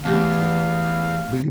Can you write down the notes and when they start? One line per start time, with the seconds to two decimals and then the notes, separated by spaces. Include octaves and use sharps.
0.05 E2 A3 G4 F5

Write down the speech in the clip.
матери были